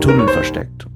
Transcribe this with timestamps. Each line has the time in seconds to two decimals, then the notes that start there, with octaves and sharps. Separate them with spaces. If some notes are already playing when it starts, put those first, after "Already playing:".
Already playing: D#2 D#3 G3
0.08 A#4
0.19 C#5
0.28 C5